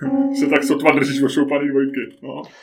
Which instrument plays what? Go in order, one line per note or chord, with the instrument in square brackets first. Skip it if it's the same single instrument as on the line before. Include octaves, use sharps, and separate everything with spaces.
[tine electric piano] C4 C#4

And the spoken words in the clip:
se tak sotva držíš ošoupaný dvojky. No.